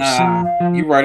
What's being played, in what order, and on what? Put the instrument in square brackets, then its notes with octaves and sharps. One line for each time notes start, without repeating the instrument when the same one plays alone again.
[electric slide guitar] F3 [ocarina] A#5
[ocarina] F5
[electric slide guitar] F3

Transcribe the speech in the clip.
Nah, you're right.